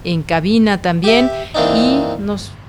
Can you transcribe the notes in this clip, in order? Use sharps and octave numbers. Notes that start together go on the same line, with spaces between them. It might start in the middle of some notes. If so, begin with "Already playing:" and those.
G4 E5
E3 A#3 C4 D4 D#4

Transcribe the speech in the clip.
en cabina también. Y nos